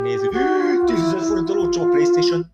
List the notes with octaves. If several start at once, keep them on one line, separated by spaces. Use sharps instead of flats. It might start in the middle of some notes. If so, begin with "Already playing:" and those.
Already playing: G4
F#4
F4
E4
F4